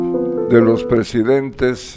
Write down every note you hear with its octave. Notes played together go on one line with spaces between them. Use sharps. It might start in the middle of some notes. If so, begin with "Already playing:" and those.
Already playing: F3 C4
B3
A4
B3